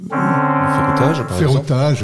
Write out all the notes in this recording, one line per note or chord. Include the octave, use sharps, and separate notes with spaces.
D3 C4 C#4